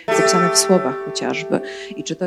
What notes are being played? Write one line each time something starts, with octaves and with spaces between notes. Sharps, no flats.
A3 G4